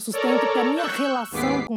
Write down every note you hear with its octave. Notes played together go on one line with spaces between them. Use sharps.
A4 A#4 C#5 D5 A#5
C#6 E6 F#6 G6
D#2 G#2 B3 D6 B6 C7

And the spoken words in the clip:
sustento, porque a minha relação com